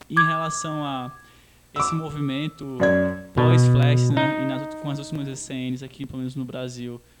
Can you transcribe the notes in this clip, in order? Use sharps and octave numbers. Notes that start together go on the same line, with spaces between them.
D6 G#6
D6 E6
F#2 D5 G#6
B2
D#4